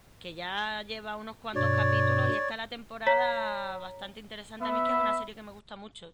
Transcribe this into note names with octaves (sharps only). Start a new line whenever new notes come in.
G2 B2 C#5 D5
C#5 A#5 B6
B3 E5 B5